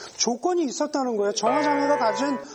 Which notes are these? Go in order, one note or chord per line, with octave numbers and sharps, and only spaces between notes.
C#3 B4 D5 D#5 A5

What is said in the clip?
조건이 있었다는 거예요. 정화자매가 가진